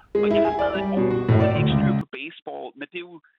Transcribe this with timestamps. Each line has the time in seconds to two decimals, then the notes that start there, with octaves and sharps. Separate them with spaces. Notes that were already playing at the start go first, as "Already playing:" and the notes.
0.15 G#3
0.31 E4
0.45 G#5
0.59 D5
0.75 G3
0.97 B2
1.11 F#4
1.29 A2
1.40 D5
1.55 D2
1.70 C#2